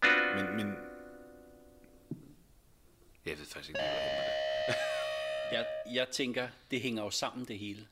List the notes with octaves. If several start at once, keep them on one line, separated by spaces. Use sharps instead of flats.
B3 C4 D4 F4 F#4 B4
C#5 D#5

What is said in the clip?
Men, men jeg ved faktisk ikke lige, hvor jeg hen med det. jeg, jeg tænker, det hænger jo sammen det hele.